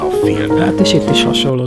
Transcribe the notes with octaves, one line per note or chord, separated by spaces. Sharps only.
F#4
G#4
G#2 A#4
G#2 A#4
G#3 C#5
A#3 F4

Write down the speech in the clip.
a filmbe. Hát és itt is hasonló